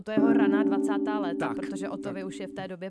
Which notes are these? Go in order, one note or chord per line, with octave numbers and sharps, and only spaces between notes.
A3 C#4 D4 G4